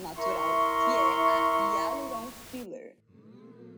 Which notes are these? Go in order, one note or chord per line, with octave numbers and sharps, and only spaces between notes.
E4 A#4 E5 A#5 C6 C#6